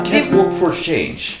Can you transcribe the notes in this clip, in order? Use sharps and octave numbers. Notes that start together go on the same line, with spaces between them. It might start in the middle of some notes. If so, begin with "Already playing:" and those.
Already playing: C#3 F3
F3